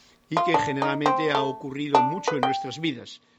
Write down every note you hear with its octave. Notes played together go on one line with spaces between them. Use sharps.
F4
D4
D#4
C4
A3
D4
B4
G5